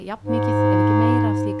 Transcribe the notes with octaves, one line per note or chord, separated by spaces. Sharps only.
G#2